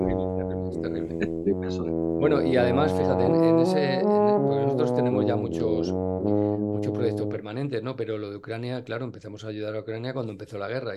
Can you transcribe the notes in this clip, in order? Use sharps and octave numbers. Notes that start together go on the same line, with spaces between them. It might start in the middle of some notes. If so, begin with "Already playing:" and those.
Already playing: F#2
E2
E2
F#2
E2
F#2
E3
F#3
G#3
C#3
B2
G#2
E2
F#2
G#2
G#2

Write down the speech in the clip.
Es terrible, terrible, es terrible. Bueno, y además, fíjate, en, ese, porque nosotros tenemos ya muchos, muchos proyectos permanentes, ¿no? Pero lo de Ucrania, claro, empezamos a ayudar a Ucrania cuando empezó la guerra.